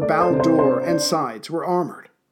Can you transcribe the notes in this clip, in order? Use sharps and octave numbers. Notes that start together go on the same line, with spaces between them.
A3 D5
C5
C3
C5
D4 C5
D4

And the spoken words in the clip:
bow door and sides were armored.